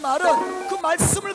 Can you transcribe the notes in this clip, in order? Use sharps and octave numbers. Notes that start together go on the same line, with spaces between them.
C#5 A#5
F4 F#4
F#4
G5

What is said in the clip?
말은 그 말씀을